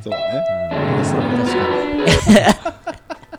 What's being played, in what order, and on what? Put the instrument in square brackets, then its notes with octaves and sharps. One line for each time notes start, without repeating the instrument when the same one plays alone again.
[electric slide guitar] E5
A#2 D3 F3 G#3 D4
A#3 B3
F4 F#4 A#4 B4
D4
G#4 B4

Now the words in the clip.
そうね。うん守のソロが確かに